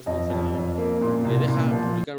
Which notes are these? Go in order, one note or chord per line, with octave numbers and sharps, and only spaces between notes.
F2 D#5
F2
F2
A#3
A#2
C2
A#2
F3